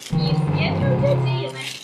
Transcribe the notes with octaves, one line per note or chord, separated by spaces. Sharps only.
D3 E3
D3
G2
G2
C3
C3